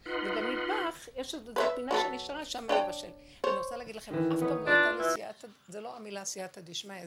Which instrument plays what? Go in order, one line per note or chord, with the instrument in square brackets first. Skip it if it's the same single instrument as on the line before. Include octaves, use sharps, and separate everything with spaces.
[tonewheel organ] D#4 F4 B4 F#5 C6
[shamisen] B4 C5 E5
F#3 B3 A4
D4 C#5 G5
C5 C#5
[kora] D#3 E3
B3 D#4 C#5
[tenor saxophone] D4 [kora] F4 D5
[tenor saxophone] E3